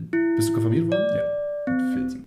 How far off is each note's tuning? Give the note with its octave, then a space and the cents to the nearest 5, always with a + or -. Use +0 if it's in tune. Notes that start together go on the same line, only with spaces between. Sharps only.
E4 +20
D5 +0
C4 -35